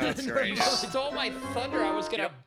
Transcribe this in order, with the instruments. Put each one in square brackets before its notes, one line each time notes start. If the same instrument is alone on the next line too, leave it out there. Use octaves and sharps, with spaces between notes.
[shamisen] F#4 [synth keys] E6
[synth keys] C4 E5
G2 C#4 C5
[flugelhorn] D#4 [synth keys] F4 A4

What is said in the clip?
no, it's great. you stole my thunder. I was gonna Yep.